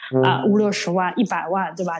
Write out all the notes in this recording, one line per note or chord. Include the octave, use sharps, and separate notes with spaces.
C3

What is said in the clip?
啊五六十万、一百万，对吧？